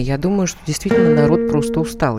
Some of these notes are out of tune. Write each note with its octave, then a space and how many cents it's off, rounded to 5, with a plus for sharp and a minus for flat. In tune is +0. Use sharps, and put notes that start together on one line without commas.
A#3 -10